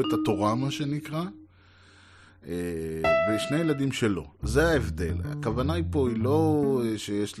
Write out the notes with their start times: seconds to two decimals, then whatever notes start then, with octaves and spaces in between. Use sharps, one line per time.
0.04 D#4
3.04 E5
4.43 C2
4.75 D#2
5.09 F2
5.24 D3
5.51 D2
5.63 F2
6.07 A3
6.21 G#2
6.63 A3